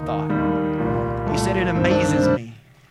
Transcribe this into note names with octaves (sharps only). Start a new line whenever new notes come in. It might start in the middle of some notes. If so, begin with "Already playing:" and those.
Already playing: D#2 D#3 D#4
D#2 D#3 G3
C2 A#2
C2 A#2 A3
G2 D#3 C4
D4
C4
G3